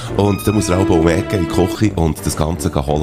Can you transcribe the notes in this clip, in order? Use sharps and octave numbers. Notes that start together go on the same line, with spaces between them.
D#6
E4
E4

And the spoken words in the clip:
und dann muss er auch um die Ecke in die Küche und das Ganze holen.